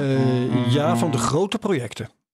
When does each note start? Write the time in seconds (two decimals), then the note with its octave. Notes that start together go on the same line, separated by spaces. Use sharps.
0.13 A#2
0.49 B2
0.84 A#2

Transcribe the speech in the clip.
Eh, ja, van de grote projecten.